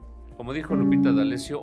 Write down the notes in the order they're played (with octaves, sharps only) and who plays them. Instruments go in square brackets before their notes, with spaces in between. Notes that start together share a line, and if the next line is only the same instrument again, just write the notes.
[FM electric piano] C#3 G3 [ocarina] C#4